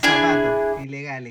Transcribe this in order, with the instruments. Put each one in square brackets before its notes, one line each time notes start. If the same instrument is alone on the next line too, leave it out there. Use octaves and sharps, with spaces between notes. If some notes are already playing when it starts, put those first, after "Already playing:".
[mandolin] D4 E4 G#4